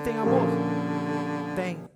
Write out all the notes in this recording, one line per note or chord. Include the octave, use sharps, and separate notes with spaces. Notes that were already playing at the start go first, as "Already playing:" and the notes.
Already playing: D3
A#2 F3 A#3 C#4 G4